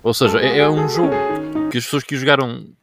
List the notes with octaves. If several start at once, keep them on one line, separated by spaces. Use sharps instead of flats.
G#3 A4
G#4
F#4
G#4
G#4 A4
G#4
C#4
G#4
D#3
D#4